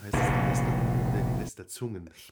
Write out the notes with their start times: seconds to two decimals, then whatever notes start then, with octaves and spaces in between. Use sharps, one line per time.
0.13 F1 A#1 G#2 B2